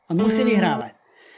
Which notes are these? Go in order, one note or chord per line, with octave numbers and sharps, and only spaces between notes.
A3